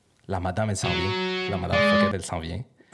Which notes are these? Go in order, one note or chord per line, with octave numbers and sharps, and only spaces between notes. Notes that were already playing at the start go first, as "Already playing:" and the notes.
F#3
G#3 D5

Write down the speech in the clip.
la madame, elle s'en vient. La madame fuckette, elle s'en vient.